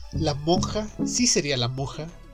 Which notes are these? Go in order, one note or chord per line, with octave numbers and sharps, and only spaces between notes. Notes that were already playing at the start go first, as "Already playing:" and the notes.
G#1 F#2 C#3
G#1 F#2 C#3 G#3 C#4
E3 G#3 C#4